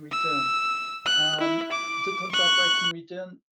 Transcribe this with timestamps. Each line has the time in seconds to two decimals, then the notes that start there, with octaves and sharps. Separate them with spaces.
0.11 E6
1.06 F#6
1.40 E4
1.72 D6
2.31 C#6 F#6